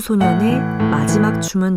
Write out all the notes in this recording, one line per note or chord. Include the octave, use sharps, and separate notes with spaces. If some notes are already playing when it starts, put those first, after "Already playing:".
A2 F#5
E3
A2
E3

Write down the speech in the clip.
소년의 마지막 춤은